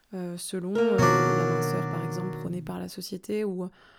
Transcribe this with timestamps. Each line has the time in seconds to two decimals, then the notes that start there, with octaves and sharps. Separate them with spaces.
0.75 A#3 A#4
0.99 B2 D#3 F#3 D4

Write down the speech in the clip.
selon euh, la minceur par exemple prônée par la société ou,